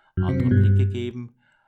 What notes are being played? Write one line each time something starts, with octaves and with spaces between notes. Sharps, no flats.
F#2
C3
B2
G2